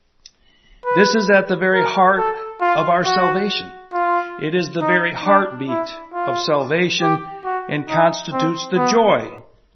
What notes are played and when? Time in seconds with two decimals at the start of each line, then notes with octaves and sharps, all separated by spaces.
0.85 B4
1.74 A#4
2.17 A4
2.61 F4
3.06 F#4
3.93 F4
4.82 D#4
5.25 D4
5.69 E4
6.14 F4
7.01 G4
7.45 F#4
7.89 D#4
8.32 C4
8.76 B3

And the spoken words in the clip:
This is at the very heart of our salvation. It is the very heartbeat of salvation and constitutes the joy